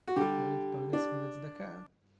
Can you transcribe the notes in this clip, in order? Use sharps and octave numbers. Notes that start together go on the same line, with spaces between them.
F#4
D3 G3 G4
D4